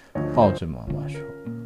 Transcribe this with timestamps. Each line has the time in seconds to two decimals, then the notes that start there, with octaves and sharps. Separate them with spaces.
0.15 D2 D3 F3 C#5 D#5
0.41 C5